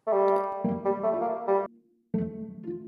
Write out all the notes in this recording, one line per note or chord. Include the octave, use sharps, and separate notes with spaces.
A3
G3
G3
A3
A#3
G3